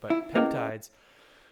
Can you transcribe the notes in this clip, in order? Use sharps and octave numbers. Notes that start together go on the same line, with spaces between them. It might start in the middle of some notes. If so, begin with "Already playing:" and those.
E4
A#3 C#4 E4 G#4 B4 D#5